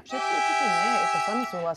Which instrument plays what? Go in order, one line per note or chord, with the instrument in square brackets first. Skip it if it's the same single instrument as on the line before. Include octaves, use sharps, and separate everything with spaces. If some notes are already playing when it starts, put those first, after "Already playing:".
[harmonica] G4 E5 G#5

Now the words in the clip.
Všetky určite nie, to s vami súhlasím.